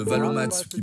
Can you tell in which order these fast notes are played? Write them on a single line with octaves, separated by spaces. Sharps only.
A4 F4 A3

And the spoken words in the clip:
Valomat qui